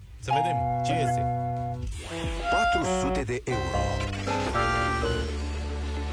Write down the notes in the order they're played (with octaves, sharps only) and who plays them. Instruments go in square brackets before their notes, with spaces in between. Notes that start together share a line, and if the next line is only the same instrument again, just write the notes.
[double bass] B2 [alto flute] F5 [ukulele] G#5 A#5
[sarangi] E3
F5
F#3
[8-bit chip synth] C2 C5 B6 [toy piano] C#4
[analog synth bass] G2 [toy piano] D#5 F5 C6
[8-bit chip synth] C4 D4 G#4 [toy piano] B4 A5
[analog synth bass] A#2 [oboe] G4 [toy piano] D5 E6 [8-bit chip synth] F5 F6
[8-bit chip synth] B1 F#6 [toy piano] A#4 C#5 C6